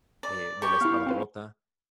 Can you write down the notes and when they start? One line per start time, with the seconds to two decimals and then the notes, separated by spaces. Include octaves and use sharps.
0.23 D5
0.62 G4 C#6
0.81 B3 E4 F5
1.07 C4 F4 B4